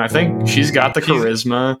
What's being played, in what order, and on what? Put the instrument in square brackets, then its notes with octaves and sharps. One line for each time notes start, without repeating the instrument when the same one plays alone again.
[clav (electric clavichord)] A2 E3 F#3
[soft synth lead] A#2
C7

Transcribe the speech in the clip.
I think she's got the She's- charisma.